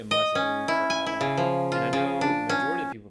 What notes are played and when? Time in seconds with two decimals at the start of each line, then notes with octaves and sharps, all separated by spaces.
0.11 D#5
0.35 C#4
0.68 E4
0.90 G#5
1.06 E4
1.21 C#3
1.37 F3
1.72 F4
1.93 C#3
2.21 D4
2.49 C#4